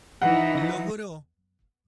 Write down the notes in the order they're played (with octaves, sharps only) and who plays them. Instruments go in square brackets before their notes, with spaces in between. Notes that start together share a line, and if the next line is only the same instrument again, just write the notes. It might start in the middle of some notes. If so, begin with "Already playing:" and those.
[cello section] E3 F3 D#4 [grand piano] F#5